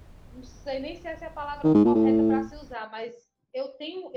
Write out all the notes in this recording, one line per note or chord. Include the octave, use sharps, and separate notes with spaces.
D#3
G#2
A#2
A2